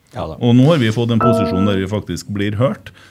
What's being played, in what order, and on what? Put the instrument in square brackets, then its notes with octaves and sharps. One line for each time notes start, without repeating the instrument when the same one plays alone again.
[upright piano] A#3 E5 E6